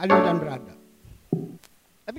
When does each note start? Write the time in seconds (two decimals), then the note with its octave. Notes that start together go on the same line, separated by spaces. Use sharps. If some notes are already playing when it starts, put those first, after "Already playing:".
0.10 F#3 A3 D4 C#5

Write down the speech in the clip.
adil dan beradab tapi